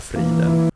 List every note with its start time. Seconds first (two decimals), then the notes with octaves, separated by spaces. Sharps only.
0.16 E3 A#3
0.31 E3
0.47 E3 E4